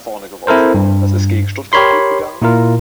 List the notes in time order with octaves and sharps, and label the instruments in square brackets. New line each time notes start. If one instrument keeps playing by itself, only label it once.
[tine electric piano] C4 E4 A4 A#4 C5
G2
G4 A#4 C#5 B5 C6
A#2 E4 F4 A#4